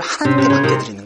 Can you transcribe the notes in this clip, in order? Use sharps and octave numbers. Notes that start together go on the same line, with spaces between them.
C3 C#4
C3
C#3
C3 D#3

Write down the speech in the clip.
하나님께 맡겨드리는